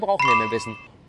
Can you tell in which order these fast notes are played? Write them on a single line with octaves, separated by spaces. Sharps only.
B5 C7 C#6 D6 E7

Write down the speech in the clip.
brauchen wir mehr Wissen.